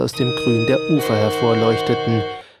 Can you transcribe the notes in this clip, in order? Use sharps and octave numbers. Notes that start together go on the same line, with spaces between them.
D#3 D#6
F#4 C5